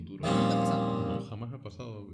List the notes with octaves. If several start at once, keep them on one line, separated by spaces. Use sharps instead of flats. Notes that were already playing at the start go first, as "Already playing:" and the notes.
D#2 A#2 F3 G3 C4 C#4